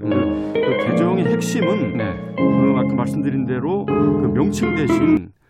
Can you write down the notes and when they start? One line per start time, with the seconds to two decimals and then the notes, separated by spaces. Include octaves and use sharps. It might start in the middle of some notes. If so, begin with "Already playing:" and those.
Already playing: G#2 D#3 G3 C4 D#4
0.12 C#5
0.55 A#4
0.63 B4
0.71 C5
0.79 C#5
0.87 A#2 F3 A3 C4 F4 D5
1.25 A#4
1.62 C5
2.00 C#5
2.38 F#2 C#3 E3 G#3 C4 C5
3.88 E1 D2 D3 G#4
4.63 F4
4.90 E4
5.01 D#4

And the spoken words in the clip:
그, 음. 그 개정의 핵심은 네. 어, 아까 말씀드린 대로 그 명칭 대신